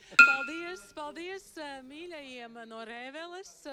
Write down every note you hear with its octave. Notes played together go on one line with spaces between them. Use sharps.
F6 D#7 E7